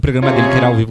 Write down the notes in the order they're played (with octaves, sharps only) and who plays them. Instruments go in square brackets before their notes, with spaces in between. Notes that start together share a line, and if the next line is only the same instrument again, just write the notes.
[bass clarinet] C3 [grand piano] C4 F4 [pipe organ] C#4 G#4 [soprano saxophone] C#5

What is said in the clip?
programa dele, que era ao vivo,